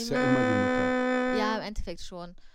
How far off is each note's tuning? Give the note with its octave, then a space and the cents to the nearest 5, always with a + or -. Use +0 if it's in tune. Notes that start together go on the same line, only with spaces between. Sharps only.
B3 +40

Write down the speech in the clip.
ist ja immer die Mutter. Ja, im Endeffekt schon.